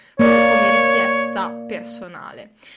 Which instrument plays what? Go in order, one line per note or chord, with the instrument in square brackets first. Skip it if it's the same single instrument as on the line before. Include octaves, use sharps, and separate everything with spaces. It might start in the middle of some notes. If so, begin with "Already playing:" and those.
[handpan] A#3 D5 [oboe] C#5